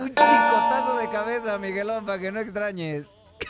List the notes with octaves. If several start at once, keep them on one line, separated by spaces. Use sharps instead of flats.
A#3 D4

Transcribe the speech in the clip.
Un chicotazo de cabeza, Miguelón, para que no extrañes.